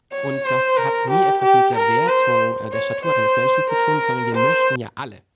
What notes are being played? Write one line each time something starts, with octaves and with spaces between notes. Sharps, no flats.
C#5
C5
A#4
G4
G4
A#4
C5
C#5
C5
A#4
C5